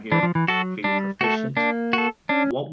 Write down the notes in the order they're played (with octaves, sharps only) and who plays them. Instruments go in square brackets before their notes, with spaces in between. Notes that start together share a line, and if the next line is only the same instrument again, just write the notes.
[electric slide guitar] E3 [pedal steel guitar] D4
[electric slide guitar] F3
E3
[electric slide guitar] F#3 [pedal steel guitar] F#4 A4
[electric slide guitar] G3 [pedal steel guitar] D4
[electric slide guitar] A3 [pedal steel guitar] F#4 A4
[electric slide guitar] A#3 [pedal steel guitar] D4
[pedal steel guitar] F#4 A4
[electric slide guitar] C#4 [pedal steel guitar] D4